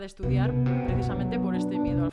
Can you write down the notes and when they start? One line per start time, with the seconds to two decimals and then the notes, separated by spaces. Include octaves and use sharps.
0.23 C3 B3
0.44 B2 B3
0.66 C3 F#4
0.87 B2 F#4
1.09 F#3
1.31 B3
1.53 D4
1.74 D4
1.87 C3